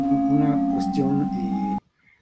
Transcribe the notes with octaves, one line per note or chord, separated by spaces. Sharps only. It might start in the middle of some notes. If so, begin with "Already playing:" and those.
Already playing: C4 C#4 F5
A3
A3
F#3
G3 G5
C4
C4
G3
G#3 G#5